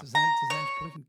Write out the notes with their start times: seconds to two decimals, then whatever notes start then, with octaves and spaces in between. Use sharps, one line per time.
0.15 A#5
0.50 C#5